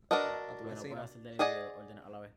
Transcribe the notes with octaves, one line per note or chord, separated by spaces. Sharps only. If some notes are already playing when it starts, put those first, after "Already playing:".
D4 F#4 A#4 B4 D#5
G#4 D5 D#5 F#5 G#5